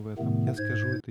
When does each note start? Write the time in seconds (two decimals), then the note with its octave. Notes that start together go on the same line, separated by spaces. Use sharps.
0.18 A2 C3 D#3 A3 B3
0.57 G#2 C5 G#6